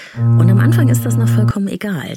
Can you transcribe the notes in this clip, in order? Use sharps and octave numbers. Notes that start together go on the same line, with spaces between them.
A#2
A#2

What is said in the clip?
Und am Anfang ist das noch vollkommen egal.